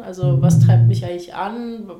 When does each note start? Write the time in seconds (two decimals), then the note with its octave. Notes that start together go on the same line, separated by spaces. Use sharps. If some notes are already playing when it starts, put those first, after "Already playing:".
0.23 C#3
0.33 C3
0.43 E3
0.53 A#2